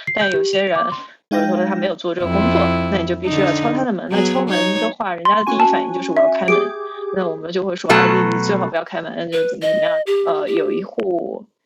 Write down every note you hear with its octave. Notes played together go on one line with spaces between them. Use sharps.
C7
G6
G4
F7
D6
C6
G#3 D#4 F5 G5 G6 A#6
F2 E4
D3 D#4
F#3 B3 G#4
D#4 C#5
C6
C#4 F#4 G#5
A5
E5
G4 G#4 D6 D7
B2 F#3 A3 A5
B4
D#5
G4
G4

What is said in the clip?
但有些人或者说他没有做这个工作，那你就必须要敲他的门。那敲门的话，人家的第一反应就是我要开门。那我们就会说啊，你你最好不要开门，就怎么怎么样。呃，有一户